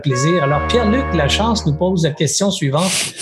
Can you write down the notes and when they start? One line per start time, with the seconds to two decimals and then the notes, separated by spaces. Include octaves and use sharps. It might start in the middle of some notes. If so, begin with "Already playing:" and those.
0.12 C#5
0.53 D#2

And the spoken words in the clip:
plaisir. Alors, Pierre-Luc la chance nous pose la question suivante.